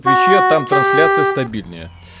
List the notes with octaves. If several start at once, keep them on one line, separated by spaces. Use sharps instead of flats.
F#4
G4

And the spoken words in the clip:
Твиче? Там трансляция стабильнее.